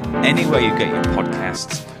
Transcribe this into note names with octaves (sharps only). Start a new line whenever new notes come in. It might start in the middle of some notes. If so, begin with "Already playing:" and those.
Already playing: D#2
D3 F3 C4
D#2 A4
D3 F3 C4
D2